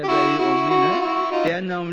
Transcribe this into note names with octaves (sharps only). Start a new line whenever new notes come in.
G4
E4 F#4
E4 F#4
E4 F#4
F4
E4 F#4
D#4 F4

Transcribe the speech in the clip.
بريء منه لأنهم